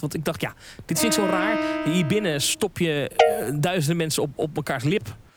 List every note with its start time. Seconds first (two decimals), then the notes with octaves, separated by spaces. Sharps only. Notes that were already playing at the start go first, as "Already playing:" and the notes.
0.93 D#4 E4
3.19 A#4 D#5 F5 F#5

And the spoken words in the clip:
Want ik dacht, ja, dit vind ik zo raar. Hier binnen stop je eh, duizenden mensen op, op elkaars lip.